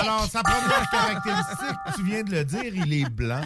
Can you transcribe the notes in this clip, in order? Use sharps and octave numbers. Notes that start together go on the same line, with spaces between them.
G5 D6 D#6 F6 A6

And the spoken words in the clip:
Alors, sa première caractéristique, tu viens de le dire, il est blanc.